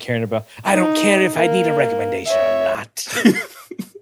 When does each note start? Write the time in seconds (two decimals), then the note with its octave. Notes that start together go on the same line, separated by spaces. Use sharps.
0.73 D#4
1.35 A#3
2.28 C#5 E5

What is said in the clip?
caring about. I don't care if I need a recommendation or not.